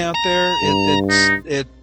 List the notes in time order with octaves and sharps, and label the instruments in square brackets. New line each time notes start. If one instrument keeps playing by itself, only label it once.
[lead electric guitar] A#5
[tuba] G2
[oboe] D#4